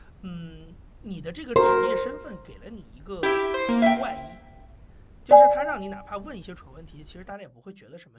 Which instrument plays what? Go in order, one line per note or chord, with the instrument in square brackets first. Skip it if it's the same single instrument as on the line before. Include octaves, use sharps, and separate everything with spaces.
[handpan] F#4 A#4 [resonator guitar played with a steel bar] C5
[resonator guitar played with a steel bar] E4 [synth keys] G4 E5
[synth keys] C5
A#3
[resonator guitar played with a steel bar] E5 G5
[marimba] D5 G#5